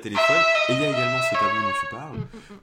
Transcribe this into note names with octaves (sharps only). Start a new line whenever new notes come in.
E5
D#5
E5
C#5